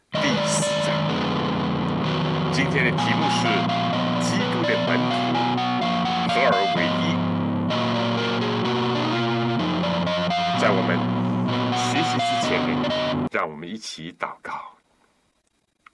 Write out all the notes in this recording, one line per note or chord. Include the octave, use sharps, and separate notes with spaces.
F#2 D#3 G#3 D#5
D5
B4
D5
D5
F2 D3 G#3 B3
F2 D#3 F#3 B3
A#2 F3 G#3 B3 G#5
G#5
F5
F5
A#2 F3 B3 D#5
D5
B4
D5
B2 F#3 B3 D#5
F5
G#5
F#5
F#2 F3 A#3 F5
F#5
F5
F5
G#2 F3 B3 D#5
A#2 F#3 A#3 D#5
D5
A#4
G#4
B2 A#3 F#4
D4
D#4
F4
F#2 F3 D#4
D5
D#5
F5
A#2 F#3 B3
A#2 F#3 B3 D#5
F#5
F#5
F5
F#2 D3 F#3 B3 D#5
D5
D#5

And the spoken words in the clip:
第四章。今天的题目是“基督的门徒合而为一”。在我们学习之前呢，让我们一起祷告。